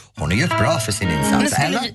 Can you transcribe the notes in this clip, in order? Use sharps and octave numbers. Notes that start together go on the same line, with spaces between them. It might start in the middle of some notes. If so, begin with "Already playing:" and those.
A2 F6
E4
G#3 C#4 D#4 A#4 G6